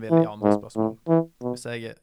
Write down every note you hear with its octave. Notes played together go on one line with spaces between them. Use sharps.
E3
G#2
A2
E3
B2